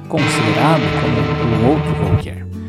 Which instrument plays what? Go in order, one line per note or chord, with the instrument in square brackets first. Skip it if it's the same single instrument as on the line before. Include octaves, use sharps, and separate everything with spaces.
[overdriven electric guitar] D3 D#3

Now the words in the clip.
considerado como um outro qualquer,